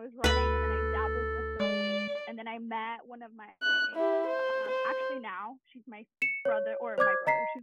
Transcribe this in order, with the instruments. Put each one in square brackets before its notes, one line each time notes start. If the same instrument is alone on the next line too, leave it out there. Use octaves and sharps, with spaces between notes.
[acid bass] D2 [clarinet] A4 [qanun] B4 B5
[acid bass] G#3 [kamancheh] D5
[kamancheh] F#6
E4 G4
C5
C5
[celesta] C#7 E7
C#5
C5 D5 D6 G#6
D#5 A#5 B6 C7